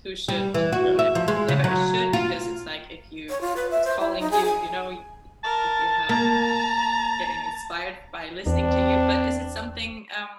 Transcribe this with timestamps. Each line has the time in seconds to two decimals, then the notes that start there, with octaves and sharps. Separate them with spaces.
0.28 G3
0.54 E3
0.73 F#4
0.99 E5
1.15 F3
1.28 G#3
1.48 C#3
1.64 F#3
2.13 F4
3.29 C#5
3.41 F4
3.56 B4
3.71 E5
3.85 C5
4.00 E4
4.19 D#4
4.31 G#4
4.45 G#5
5.44 A#4 A5
6.09 A#3 A#5
8.46 E2 C4 D4